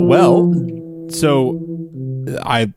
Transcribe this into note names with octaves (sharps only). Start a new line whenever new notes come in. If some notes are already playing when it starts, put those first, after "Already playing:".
Already playing: F3
E3
C3